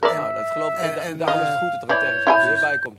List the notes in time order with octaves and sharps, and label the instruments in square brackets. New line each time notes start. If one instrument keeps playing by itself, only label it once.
[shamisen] A#4 D5 [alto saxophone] E5
[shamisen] D#5 [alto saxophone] F5
[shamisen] E3 D5 [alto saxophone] C#5 [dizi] G6
[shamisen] E4 G5 G#5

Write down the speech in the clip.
En, nou, dat geloof ik. en- daarom is eh, het goed dat er een technisch directeur bij komt.